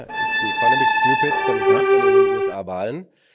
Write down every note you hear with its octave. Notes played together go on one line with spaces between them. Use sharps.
A5
G4